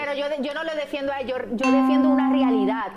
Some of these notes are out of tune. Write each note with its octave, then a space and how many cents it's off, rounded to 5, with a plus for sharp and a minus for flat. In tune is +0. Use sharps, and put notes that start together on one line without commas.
C4 +0 G5 +15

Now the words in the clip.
Pero yo, yo no lo defiendo a él, yo, yo defiendo una realidad.